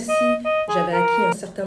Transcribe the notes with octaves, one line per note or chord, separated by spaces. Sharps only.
D#5
D#5
G#4
A#4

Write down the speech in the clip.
si j'avais acquis un certain